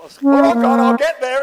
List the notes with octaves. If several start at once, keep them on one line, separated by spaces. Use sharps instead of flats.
C#4
A#3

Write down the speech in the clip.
Als Hold on, God, I'll get there.